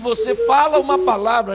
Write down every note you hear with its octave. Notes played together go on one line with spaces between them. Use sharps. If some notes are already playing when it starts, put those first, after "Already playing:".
A4
G#4
A#4
F#4
F#4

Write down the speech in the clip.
você fala uma palavra,